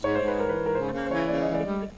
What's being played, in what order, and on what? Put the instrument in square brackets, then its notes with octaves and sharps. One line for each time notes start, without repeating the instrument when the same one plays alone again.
[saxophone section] G#2 [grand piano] C#5
[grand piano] C5
[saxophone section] G#2
[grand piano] B4
[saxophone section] E3 [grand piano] A#4
[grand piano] B4
[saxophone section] G#2
[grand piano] A#4
[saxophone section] C#3 [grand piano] C5
[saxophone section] C#3
[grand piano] C5
[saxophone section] E3 [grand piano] C#5
[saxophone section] C#3 [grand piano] D5
[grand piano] D#5
[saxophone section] E3
[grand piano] D5
[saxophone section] G3